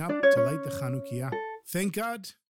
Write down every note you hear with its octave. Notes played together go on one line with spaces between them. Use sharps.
D4 D5
C#4 C#5
C#4 C#5
A4